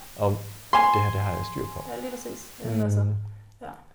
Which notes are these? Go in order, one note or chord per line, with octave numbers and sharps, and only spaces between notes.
G#5 C6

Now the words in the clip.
om, det her, det har jeg styr på. Ja, lige præcis. Jamen, mm. altså, Mm.